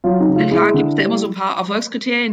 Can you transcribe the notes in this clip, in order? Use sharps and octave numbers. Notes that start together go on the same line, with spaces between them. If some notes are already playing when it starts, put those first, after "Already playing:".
F#3 F4
D#4
C#3
F4
G#3 E4
D3
G3